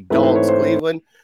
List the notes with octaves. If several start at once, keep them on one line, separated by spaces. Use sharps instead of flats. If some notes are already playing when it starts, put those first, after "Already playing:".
G#2 E3 A3 C4 E4 B4
C5
C#5
C5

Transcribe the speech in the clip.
Dogs Cleveland.